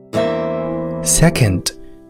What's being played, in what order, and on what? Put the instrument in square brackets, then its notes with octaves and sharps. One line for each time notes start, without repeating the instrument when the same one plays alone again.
[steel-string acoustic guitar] E2 E3 A#3 C5 E5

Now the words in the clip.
Second,